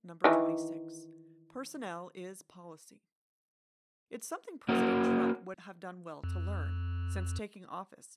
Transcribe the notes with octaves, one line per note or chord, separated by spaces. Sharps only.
D#3 E3
A#3 C#4 F#4
F2